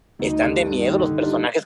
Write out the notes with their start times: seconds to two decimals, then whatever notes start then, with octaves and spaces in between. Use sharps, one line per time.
0.19 D2 D#4
0.40 D3 G3 D4
0.59 G2 D#4
0.79 D#3 A#3
0.99 D3
1.19 G3 D4 F4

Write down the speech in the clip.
están de miedo los personajes